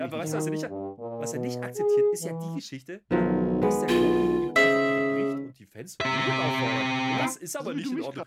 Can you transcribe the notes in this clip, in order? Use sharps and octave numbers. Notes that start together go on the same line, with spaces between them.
D#3
G2
A#2
B2
G#4
E3
B1 D#3 F3 F#3
G#3 B3
B1 F4
C#3 G#4 C5 D#5 E5
C4 E5